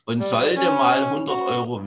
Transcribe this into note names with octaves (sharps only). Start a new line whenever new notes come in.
G3
C#4
F#4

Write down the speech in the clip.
Und sollte mal 100 Euro